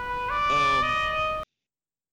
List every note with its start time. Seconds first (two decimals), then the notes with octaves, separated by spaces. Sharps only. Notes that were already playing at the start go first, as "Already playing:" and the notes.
Already playing: B4
0.30 D5
0.83 D#5